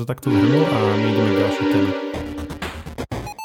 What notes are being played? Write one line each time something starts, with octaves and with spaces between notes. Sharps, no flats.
C#4 D4 G4 A#4 B4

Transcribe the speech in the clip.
to takto zhrnul a my ideme k ďalšej téme.